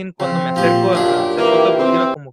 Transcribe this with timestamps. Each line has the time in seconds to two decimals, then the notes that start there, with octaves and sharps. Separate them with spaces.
0.20 C#3 F3 C4
0.56 A#2 F3 G4
0.93 F#2 A#2 D4 G4 G#4
1.38 E3 A#3
1.78 C4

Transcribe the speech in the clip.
en cuando me acerco a, hacer foto deportiva, como